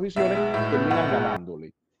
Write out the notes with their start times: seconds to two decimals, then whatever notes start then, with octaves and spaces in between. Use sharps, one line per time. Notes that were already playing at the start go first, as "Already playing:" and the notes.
0.16 B1 E5
0.35 G#3
0.54 A2 E5
0.72 B3
0.91 B1 F#5
1.09 G#3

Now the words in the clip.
visiones, terminan ganándole.